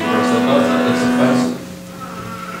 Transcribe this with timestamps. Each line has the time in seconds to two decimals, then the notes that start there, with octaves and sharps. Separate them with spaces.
0.01 B3 E4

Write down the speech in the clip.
a verse that does that. It's offensive.